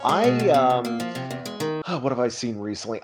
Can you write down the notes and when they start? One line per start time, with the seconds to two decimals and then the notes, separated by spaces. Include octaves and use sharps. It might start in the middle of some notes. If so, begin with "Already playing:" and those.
Already playing: C#4
0.09 G#3
0.24 B2
0.39 E2
0.54 C3
0.70 E2
0.85 A#3
1.00 F3
1.15 C3
1.31 E2
1.45 G#3
1.60 D#3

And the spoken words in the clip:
I um, what have I seen recently?